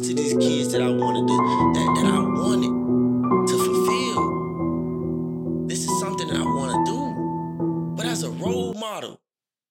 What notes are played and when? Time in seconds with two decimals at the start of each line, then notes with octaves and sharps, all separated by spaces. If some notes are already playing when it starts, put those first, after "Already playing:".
Already playing: B2
0.16 A4
0.30 B2
0.36 C5
0.45 B4
0.73 B2 B4
1.02 A5
1.16 B2
1.30 B5
1.39 C6
1.47 B5
1.59 E2 B5
1.88 C6
2.02 G3
2.16 D6
2.45 B2
2.88 B2
3.24 D6
3.31 F#3 C6
3.59 D6
3.74 F#3
3.88 C6
4.17 E2 C6
4.59 E2
5.03 E2
5.45 E2
5.88 F#3 B5
6.31 E2
6.45 B5
6.73 E3 A5
7.17 E3
7.60 E3
8.02 E3
8.45 F#2